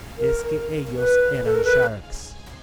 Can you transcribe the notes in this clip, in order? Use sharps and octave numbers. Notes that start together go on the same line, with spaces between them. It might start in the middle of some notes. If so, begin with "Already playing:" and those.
A#4
B4
A4
A#4
B4